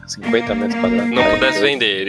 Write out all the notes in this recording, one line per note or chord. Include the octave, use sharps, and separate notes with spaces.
A#3
A#3
D#4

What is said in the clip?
50 metros quadrados. Não pudesse 48. vender.